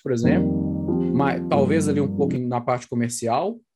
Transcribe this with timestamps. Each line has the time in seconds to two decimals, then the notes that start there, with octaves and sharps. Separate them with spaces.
0.23 F2 D#3 G3 A#3
0.88 F3 C4 G4
1.53 G2 F3 A#3
2.18 C3 F3 G#3 D4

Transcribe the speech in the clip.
por exemplo, mas, talvez ali um pouco na parte comercial,